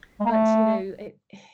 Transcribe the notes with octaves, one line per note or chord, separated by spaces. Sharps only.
G#3
A#3
A3